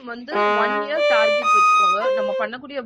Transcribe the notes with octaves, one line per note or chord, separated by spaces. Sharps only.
G#3
D5
D#6
C5